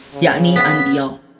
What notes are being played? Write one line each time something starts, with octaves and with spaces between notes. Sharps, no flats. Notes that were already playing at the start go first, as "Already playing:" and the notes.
C#3
B3 B6